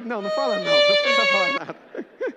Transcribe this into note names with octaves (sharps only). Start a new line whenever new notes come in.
D#5
D5
C#5